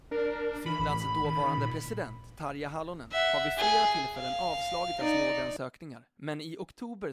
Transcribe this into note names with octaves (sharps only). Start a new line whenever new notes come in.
D4 A#4
E3 B5
A1
D#3
A#2
E5 F#5
G#4
F5
D#4 D5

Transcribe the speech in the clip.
Finlands dåvarande president, Tarja Halonen, har vid flera tillfällen avslagit hans nådeansökningar, men i oktober